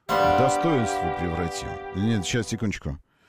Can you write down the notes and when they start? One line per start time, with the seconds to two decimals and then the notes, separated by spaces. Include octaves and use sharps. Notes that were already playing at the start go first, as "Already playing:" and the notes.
0.09 G3 B3 D4 G4 C5 F5 F#5